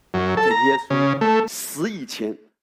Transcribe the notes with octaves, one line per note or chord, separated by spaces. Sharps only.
F#2
A4
A#5
C#3
A3